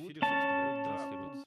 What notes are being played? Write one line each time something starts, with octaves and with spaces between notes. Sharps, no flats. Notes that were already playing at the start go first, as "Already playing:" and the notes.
C#4 A5